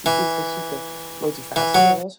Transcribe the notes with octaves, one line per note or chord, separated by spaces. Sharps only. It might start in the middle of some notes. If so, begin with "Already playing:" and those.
E3
E3
F#3